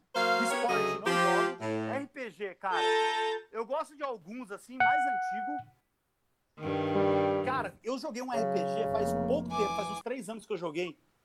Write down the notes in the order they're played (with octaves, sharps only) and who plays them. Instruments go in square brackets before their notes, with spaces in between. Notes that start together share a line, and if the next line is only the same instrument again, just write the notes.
[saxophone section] F#3 A#3 A#4 C5 F5
B3 G4 A#4 C#5
D2 C#3 F#3 A3 G#4 D#5
F3 G4
A2
[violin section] F4 A4 A#5 G6 A6 A#6
[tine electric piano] F#5
[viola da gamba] G2 D#3
[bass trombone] G3
[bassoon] C#3 [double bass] F#3
[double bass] F1 A#3
[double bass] E3 [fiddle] G#5 D6